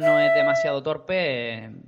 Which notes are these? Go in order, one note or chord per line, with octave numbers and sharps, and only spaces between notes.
E5